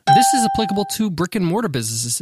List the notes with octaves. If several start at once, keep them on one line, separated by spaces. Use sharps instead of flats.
G5